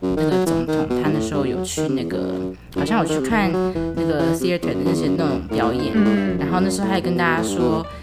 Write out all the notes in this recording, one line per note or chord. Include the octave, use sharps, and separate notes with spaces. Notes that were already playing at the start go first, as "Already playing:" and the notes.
F#2
D#3
F#3
E3
D#3
B2
G2
A2
G2
B2
F#3
D#3
C3
E2
F#2
F#2
D#3
E3
D#3
C3
D#3
E3
F#3
E3
E3
E3
C3
E2
F#2
F#2
E2
F#2
F#2
F#2
A2
A2
B2
A2
G2
A2
G2
F#2
F#2
E2
F#2
A2
B2
B2
B2
A2
G2
B2
A2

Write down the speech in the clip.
那个总统，他那时候有去那个，好像有去看 那个 theater 的那些那种表演。嗯。然后那时候还跟大家说。